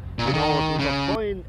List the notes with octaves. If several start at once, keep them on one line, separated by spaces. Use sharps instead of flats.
A#2
C#3
D#3
C#3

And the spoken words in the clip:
you know, it was a fine